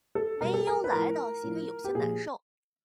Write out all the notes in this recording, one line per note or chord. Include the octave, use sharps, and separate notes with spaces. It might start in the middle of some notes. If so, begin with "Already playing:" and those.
A4
B2 G3 A#4
A4
A#4
B4
A2 F3 A#4
A2 F3
G4
A#2 F3 G#4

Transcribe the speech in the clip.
没由来的心里有些难受。